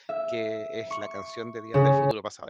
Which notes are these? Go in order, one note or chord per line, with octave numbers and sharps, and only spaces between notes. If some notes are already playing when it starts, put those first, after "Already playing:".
E5
C#6
C#3